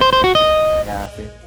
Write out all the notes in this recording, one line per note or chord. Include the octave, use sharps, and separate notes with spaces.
C5
C5
F#4
D#5